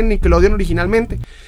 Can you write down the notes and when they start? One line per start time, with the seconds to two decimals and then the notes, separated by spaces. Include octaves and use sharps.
0.22 C2
0.39 C#2
0.52 G3
0.69 A2
0.84 D4
0.97 E4
1.10 A#1